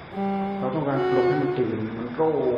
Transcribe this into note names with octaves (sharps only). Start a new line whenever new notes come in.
G3
F#4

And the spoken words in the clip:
เราต้องการปลุกให้มันตื่น มันโร่อ